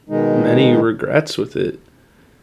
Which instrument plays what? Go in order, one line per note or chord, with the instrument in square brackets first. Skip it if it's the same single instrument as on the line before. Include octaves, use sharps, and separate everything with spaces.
[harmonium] B2 D#3 G#3 D#4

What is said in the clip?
many regrets with it.